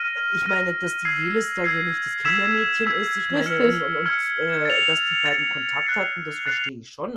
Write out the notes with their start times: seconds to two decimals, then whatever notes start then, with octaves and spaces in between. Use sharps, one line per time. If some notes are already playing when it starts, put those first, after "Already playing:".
Already playing: F6 A#6 D#7
0.44 F6 A#6 D#7
1.05 E6 G#6 C7
1.64 E6 G#6 C7
2.25 E6 G#6 B6 E7
2.85 E6 G#6 B6 E7
3.46 F6 G#6 C#7
4.06 F6 G#6 C#7
4.65 A6 C#7 F7
5.26 A6 C#7 F7
5.86 F#6 A6 C7 F7
6.46 F#6 A6 C7 F7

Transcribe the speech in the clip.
ich meine, dass die Jelis da hier nicht das Kindermädchen ist. Ich meine, Richtig. und, und, und äh, dass die beiden Kontakt hatten, das verstehe ich schon.